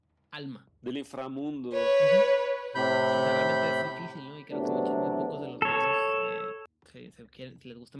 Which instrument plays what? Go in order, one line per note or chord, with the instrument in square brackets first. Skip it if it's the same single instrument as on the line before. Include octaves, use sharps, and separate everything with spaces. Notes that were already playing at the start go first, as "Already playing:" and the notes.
[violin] B4 C#5
[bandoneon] A2 C3 B5 G6
[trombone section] E2 A2 C3 F#3 B3 D4
[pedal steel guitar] A4 C#5